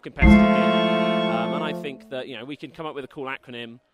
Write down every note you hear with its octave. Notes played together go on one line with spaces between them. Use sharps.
F3 G#3 A3 E4 C#6 C7